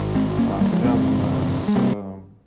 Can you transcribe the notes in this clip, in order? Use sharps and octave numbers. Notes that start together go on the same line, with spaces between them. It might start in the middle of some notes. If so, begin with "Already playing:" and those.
Already playing: G#1
G#3 C4
A#3 C#4
G3 A#3
F3 G#3
G1 F2 C3 G#3 C4
G#3
C3 G3 A#3